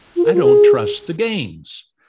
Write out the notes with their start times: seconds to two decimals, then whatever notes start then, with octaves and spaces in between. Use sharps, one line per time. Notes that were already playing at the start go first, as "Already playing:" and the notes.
0.16 F4
0.25 A#4
0.34 F4
0.43 G#4